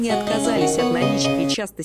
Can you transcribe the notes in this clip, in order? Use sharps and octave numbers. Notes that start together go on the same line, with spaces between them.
G#3 F#4
D#4
C#4
E4
D#3
F#4
B3 C#5
C#3 D#5
C#3 D#5